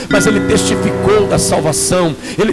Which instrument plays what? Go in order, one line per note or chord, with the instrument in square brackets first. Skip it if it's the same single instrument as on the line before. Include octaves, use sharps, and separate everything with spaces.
[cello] F#2 [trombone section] B2 F#3 [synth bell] C#4 [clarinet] G4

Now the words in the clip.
mas ele testificou da salvação. Ele